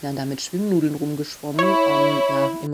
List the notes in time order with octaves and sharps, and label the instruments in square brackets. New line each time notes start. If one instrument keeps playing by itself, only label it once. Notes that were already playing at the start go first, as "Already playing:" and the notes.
[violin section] E4 [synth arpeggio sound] C#5